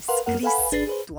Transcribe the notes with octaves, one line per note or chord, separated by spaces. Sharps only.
A#4 B4 F5 F#5 C6
F#2 A#3 A#4 F#5
A4 B4 F5 F#5 G#5 B5
G#1 D4 G#4 B4 A6 C7
G#4 B4 C5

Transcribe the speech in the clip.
scris, tu